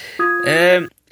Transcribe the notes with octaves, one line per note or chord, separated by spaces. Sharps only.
F4 D#6 G#6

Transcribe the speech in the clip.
Eh,